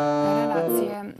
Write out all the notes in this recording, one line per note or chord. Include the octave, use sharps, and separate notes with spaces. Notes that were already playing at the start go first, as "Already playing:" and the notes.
Already playing: D3
E3
A#2